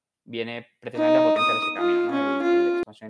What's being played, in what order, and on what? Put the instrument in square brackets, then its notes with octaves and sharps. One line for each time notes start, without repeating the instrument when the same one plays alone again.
[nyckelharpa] D#4
D#6
F4
C#4
F4